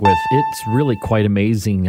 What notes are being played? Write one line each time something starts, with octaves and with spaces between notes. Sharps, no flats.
A5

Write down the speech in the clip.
with, it's really quite amazing.